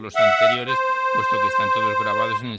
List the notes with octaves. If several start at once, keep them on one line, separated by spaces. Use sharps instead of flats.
E5 F#5
C5